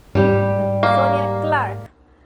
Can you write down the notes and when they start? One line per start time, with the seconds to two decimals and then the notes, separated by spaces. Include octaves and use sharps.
0.15 G#2 G3 G4
0.83 A#3